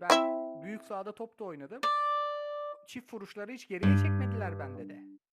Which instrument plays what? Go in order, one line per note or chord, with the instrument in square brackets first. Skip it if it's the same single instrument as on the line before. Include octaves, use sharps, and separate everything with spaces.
[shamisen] C4 E4 E5
[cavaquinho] D5
[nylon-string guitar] G2